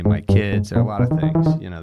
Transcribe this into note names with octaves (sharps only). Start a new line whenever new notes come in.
G#2
G2
G#2
A#2
B2
D#3
D#3
E3
D#3